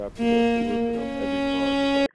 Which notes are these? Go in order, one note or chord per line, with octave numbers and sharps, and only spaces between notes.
A#3
C#4